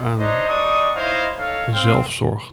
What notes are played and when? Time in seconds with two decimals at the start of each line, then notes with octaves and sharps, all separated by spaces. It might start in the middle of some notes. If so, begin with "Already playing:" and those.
0.18 D4 D#4 C5 C#5 D#5
0.47 G3 D4 D#4 C#6 D#6
0.95 D#4 E4 C5 C#5 D#5 F5
1.37 D#4 A4 C#5 F5
1.72 C4 F5